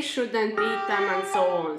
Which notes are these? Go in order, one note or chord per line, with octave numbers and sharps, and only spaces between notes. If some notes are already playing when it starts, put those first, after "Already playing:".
G4 G#4 F6 A#6
A#6
G#5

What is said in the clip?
shouldn't eat them and so on.